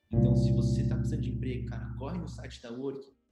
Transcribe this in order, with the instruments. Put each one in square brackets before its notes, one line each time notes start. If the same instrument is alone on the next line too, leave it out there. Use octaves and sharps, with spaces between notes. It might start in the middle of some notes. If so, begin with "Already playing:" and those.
[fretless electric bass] C2 A#2